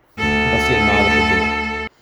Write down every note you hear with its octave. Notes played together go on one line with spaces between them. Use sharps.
D2 A4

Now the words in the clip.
passieren magische Dinge.